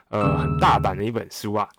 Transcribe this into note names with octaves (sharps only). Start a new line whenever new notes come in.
D#2 C#3 E6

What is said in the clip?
呃，很大胆的一本书啊！